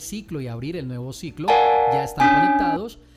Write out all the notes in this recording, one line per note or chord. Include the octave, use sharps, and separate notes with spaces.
A#4 D5 F5 F#5 G#5 A5
C#4 D4 G#5